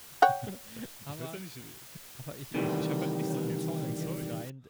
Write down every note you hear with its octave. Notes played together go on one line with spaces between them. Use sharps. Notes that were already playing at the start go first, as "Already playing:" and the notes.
C#5 F#5 G5
C3 D#3 E3 G3 A3